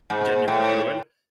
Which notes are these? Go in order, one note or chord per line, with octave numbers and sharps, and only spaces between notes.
G#2
A2